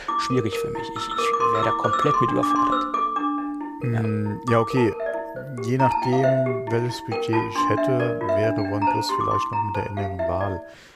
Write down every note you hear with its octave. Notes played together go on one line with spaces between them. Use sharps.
E4 D6
A#4
A#4
E4
E4 E6
E6
A#4 D6
D6
A#4 C6
E6
E4 D6
C5 D6
E6
A4 D6
C6
D4
D6
D4
C6
D6
C5 E6
A4 D6
D4 D6
D4
E4
A#4
A#4
E4
E4 D6
A#4
A5
A#4
E5
D5
E4
C5
G4
E4 A#5
A5
E4 G5
F5
C5 E5
G4
E4
E4
A#4 G5
F4 A5
D4 C6
D4 E5
A#4 D5
F4
E5
D4
G5
D4
A#5
C5 A5
G4 C6
D6
E4 C6
E4 A#5
C5 A5
G4 F5
E4 E5
E4 D5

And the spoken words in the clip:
schwierig für mich. Ich, ich wäre da komplett mit überfordert. Ja. Mm, Ja, okay. Je nachdem, welches Budget ich hätte, wäre OnePlus vielleicht noch mit der inneren Wahl.